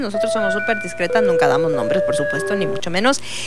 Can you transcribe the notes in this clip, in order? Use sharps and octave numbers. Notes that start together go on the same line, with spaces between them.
E5
F#6
D7
B4
D5
D5
G#6
G4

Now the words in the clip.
Nosotros somos súper discretas, nunca damos nombres, por supuesto, ni mucho menos.